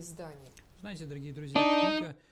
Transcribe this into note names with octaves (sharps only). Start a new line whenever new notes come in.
D4 D#4